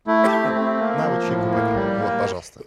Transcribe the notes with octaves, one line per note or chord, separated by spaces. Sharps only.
A3 E4
G4
A3
C4
A3
C4
A#3
F3
A2
A#3
G3
A#3